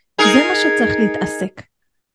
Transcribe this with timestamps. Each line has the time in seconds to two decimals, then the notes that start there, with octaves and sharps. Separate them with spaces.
0.18 D#4 G#4 A#4